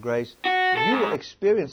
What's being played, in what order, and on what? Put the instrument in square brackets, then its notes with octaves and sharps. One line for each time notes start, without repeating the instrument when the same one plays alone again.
[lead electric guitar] F#4
A4
G#2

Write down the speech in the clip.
grace, you will experience